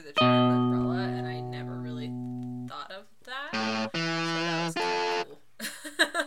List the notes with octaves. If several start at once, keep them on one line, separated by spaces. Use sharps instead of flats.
B2 D#5
A2
E3
F4 A4